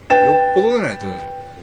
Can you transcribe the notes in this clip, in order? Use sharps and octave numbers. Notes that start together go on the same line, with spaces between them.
B4 G5 A6 E7